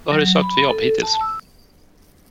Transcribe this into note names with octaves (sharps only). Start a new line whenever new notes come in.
F#3
B5
A4
A5
E6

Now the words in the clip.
vad har du sökt för jobb hittills?